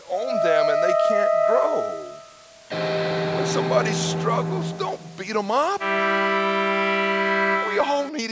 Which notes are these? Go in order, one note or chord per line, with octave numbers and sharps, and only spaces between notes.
D#5 E5
E3 D#4 G4 C5 D#5
G3 E4 G4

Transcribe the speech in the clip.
on them and they can't grow. When somebody struggles, don't beat them up. We all need